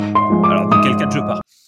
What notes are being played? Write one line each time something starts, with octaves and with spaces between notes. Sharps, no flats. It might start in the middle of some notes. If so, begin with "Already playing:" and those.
Already playing: G#2
C6
F3 G#3
D6
G#2 D#6